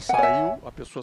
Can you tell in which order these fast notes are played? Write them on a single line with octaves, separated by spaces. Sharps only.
F#5 G#5 C#5 E5